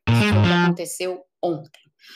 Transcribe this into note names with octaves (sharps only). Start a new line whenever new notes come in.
A#2
G#3
G#2
F3